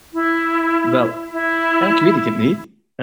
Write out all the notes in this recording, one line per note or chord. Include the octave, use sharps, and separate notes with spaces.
E4
E4